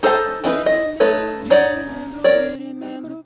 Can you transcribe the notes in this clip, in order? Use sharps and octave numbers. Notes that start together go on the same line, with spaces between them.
D#4 A4 C5 E5 A5
E3 D4 D#4 B4
D#5
A3 D#4 A4 B4 C#5
D#4 C#5 D5 F#5
A#4 C#5 D5